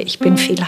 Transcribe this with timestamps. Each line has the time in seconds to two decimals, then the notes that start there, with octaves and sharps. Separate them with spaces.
0.21 C4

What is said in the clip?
ich bin viel